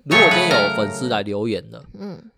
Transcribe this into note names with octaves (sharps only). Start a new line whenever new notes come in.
C#3 F#3 A3 C#5
B4
A#4